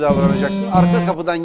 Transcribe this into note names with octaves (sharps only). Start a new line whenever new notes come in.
G3
F3
G3
F3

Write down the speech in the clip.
davranacaksın. Arka kapıdan